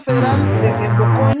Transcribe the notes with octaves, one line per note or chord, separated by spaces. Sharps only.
C3
A#2
G2
G2
A2
A#2
A2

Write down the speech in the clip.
federal desembocó en